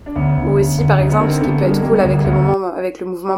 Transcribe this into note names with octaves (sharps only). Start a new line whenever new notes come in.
D4
D2 B3 C#4
D2
D2
D2
D2 C#4 D#4
B3
D3 A#3 C4
D3 A3 B3
G3 G#3 A#3
G3 A#3
B3
D2 G#3 A#3
D2 A3 B3